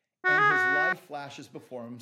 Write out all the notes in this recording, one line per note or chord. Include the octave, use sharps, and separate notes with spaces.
F#4
G#4
F#4